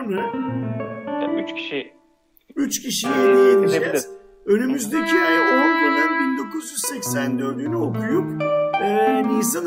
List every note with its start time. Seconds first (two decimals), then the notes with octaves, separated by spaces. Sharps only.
0.18 A#4
0.33 C4
0.48 A#2
0.63 A3
0.80 C#5
1.07 D4
1.27 E4
3.04 G3 G#3 A#3 G4
4.94 E4
6.84 B4
7.06 B2
7.66 A#2
7.94 A3
8.11 D#3
8.40 D5
8.74 G5
9.07 C4
9.24 A#3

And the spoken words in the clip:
mı? Ya, üç kişi Üç kişiye hediye edeceğiz. edebilir. Önümüzdeki ay Orwell'ın 1984'ünü okuyup e, Nisan